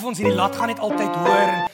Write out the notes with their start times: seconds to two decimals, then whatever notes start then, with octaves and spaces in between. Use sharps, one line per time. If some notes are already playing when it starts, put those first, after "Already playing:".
0.23 G#2 C#4 B4
0.60 B5
0.90 F3 D4
1.25 F#4 B4 A5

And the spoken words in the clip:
vir ons hierdie lat gaan net altyd hoër en